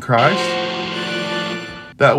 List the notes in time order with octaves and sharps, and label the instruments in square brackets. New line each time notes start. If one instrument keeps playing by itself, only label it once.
[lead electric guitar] A2 F3 [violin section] F#4 C5
[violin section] A4 D5 F#6